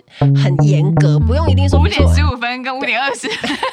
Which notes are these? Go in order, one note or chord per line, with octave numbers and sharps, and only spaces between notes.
C#3
D3
E3
D3
E2
F#2
E2
E2